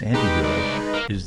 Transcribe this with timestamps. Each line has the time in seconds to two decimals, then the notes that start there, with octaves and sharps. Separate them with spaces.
0.14 G#3 D#4 G4 B4
0.43 C2 D5
0.94 A#3